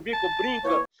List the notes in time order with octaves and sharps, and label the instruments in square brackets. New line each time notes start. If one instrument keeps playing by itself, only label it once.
[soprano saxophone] A5
[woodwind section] E3 A#3 C#5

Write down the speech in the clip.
mico, brinca